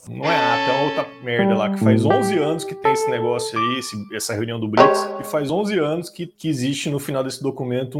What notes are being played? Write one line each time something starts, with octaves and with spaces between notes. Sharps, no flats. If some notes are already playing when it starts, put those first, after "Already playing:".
C#4 A4
G3
A2
G4
A4
D6
G#3 G4 C#5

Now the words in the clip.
Não é ato, é uma outra merda lá, que faz 11 anos que tem esse negócio aí, esse, essa reunião do BRICS, e faz 11 anos que, que existe no final desse documento